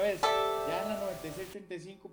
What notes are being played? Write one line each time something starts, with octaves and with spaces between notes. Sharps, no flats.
G4 A4 C5 D5 E5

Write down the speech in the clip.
vez, ya en la 96-35